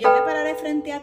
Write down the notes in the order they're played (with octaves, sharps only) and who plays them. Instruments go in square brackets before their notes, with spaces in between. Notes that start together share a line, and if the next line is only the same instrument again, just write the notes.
[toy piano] A4 B4 D5 G5 B5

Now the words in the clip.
yo me pararé frente a